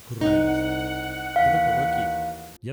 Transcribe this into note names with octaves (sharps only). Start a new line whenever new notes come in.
C2 D#4 F#5
D#2 E3 F5